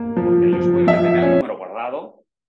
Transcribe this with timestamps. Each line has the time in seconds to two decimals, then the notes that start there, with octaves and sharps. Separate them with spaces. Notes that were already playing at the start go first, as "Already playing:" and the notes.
Already playing: A#3
0.17 F3
0.53 F3
0.87 F3 E5
1.22 C#4